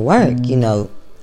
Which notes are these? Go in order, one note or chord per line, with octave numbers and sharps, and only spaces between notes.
B2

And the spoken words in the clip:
work you know?